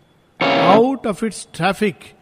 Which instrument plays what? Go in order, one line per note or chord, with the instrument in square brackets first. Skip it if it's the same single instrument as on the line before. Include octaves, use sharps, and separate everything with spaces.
[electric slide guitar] C3 E3 G3 A#3 C#4 C#5